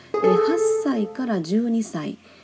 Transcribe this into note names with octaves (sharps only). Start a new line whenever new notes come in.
G#4
A4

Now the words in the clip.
え8歳から12歳、